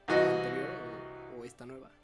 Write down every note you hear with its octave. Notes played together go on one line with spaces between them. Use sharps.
C2 E3 F#4 D#5